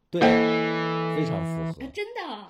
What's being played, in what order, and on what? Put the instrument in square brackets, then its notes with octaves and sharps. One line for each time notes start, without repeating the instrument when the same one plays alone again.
[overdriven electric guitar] E3 [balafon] A#3 C5 G5 [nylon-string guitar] A4 C#5 D#5